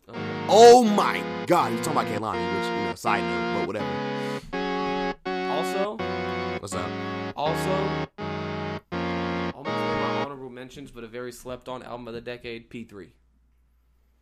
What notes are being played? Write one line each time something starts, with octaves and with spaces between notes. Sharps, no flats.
G#2 D#3 F#3 A#3
F3 G#3 B3
A#2 F3 B3
F3 A#3 F4 A#4
F3 A#3 F4
C#3 G#3 B3
F#3 C#4 G#4
F#3 C#4 F#4
F#2 F3 B3 F#4 C#5
G#2 F#3 C#4
D#2 D#3 F#3 C#4 G#4
F#2 D#3 G#3
F2 F3 A#3 C#4
A#2 G#3 D#4 A#4 C#5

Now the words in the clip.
Oh yeah. Oh my god, he's talking about Kehlani, which you know, side note, but whatever. Also, What's up? also, almost made my honorable mentions, but a very slept on album of the decade, P3.